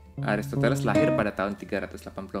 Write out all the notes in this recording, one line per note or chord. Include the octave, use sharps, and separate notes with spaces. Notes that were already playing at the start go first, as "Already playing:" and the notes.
C#3
C#3
B3 D#4